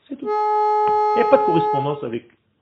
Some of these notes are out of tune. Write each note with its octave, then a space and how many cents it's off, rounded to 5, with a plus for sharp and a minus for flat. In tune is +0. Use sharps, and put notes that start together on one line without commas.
G#4 +35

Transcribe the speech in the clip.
C'est tout. Il n'y a pas de correspondance avec